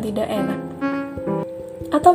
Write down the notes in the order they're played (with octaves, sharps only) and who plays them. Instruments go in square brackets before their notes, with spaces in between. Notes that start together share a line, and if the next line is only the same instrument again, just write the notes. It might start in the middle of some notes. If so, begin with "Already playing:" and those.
Already playing: [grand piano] E2 C3 D#3 G3
[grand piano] E3 G#3 C#4 F4 [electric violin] C4
[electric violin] C#4
[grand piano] E3 G3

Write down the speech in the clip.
tidak enak. Atau